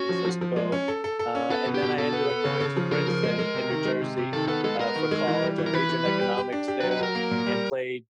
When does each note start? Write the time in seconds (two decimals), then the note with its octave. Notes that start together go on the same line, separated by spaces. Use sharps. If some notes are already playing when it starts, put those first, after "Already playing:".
Already playing: C#4 F#4
0.09 F3
0.25 F3
0.41 F3
0.56 G#3
0.72 C#4
0.88 A4
1.04 A4
1.19 A4
1.35 C#4
1.51 B3 A4
1.66 B2
1.74 G4
1.82 B2
1.98 B2 A4
2.13 B3
2.29 B3
2.45 C#3
2.60 C#3
2.77 F3
2.92 C#3 A#4
3.08 F3
3.23 G#3
3.39 G#3
3.54 C3
3.70 D#3
3.85 G#3
4.02 C3
4.18 C3
4.33 D#3 A4
4.48 B3 A4
4.64 G#3 A4
4.80 B3 A#4
4.96 D#3
5.11 G#3
5.28 E3
5.42 G3
5.58 E3
5.66 A#4
5.74 E3 B4
5.89 E3
6.05 G3
6.21 G4
6.37 G4
6.53 D4
6.68 G4
6.80 B4
6.83 F#3
6.91 B4
6.99 F#3 A#4
7.15 A#3
7.31 A#2
7.46 G3